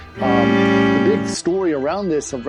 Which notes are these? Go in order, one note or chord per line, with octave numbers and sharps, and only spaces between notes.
A2 G3 C#4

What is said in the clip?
Um, the big story around this